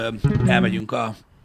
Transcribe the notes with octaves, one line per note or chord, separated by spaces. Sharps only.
C#3
G#3
A#2
B2
F#3